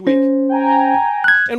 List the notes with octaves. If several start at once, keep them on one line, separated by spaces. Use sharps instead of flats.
C#4 C5
G5 G#5 A#5
F#6 G#6